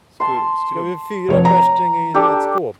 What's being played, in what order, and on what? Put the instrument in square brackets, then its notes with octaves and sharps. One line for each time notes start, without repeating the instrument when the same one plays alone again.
[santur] A5 C6
[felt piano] F1 C#5
A#5
[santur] D4 G4 A4